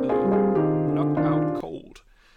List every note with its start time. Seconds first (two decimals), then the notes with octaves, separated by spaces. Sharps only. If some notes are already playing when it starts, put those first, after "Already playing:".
Already playing: A#3 C4 D4
0.09 F4 G#4
0.24 G3
0.31 F4 G#4
0.55 D#3 D#4 G4
0.87 D3
1.17 D#3 D4 F4